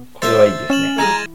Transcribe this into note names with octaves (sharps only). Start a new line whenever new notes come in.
C5 E5 A5 A6
C#4 F6 E7 F#7
G#3 A#5 G#6 A#6 D#7